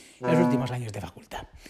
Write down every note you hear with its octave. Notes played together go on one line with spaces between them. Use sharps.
B2